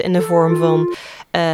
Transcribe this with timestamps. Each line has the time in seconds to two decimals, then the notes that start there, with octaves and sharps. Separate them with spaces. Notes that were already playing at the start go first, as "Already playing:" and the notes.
0.18 A4
0.49 F4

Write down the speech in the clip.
in de vorm van